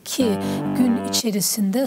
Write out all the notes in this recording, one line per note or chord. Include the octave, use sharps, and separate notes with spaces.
G2
D3
G2
G2